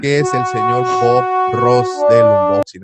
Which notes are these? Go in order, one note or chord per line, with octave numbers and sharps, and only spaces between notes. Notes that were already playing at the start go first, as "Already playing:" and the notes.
F#4
D4